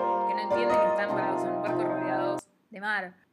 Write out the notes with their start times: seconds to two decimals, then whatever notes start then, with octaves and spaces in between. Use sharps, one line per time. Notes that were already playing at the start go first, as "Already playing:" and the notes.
Already playing: G3 A#3 F4 A#4 C5
0.50 G3 A#3 F4 A#4 D5
0.70 D#5
1.08 C3 F3 C4 D#4
1.66 C3 F3 C4 D#4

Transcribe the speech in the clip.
que no entienden que están varados en un barco rodeados de mar.